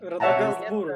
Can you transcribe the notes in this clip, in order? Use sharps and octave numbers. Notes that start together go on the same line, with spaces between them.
C#5 E5 F#5 A5 A#5